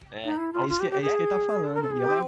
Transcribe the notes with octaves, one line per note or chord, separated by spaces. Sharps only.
D#4
E4
F4
F4
G4
G4
G#4
A4
A#4
A4
G#4
G4